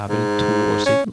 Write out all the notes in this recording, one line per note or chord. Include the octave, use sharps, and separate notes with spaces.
G#2
C#4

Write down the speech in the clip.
er vel to år siden,